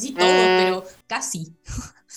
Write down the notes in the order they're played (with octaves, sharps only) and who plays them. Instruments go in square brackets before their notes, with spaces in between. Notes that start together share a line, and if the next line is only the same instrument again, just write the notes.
[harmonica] F#3